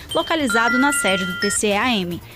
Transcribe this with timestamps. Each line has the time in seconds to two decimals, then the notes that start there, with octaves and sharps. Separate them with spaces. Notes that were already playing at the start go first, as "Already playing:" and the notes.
0.11 G7
0.50 F6
0.68 B6
0.92 F7
1.08 G7
1.42 A#6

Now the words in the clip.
localizado na sede do TCEAM.